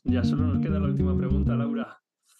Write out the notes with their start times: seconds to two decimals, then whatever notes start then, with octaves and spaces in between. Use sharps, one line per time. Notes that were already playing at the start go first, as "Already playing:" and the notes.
0.08 F#2 B3
0.23 D3 A#3
0.38 F#2 B3
0.54 D3 A#3
0.69 E2 G3
0.84 C#3
1.00 E2 F#3
1.15 C#3
1.30 C#2 G3
1.46 B2 A#3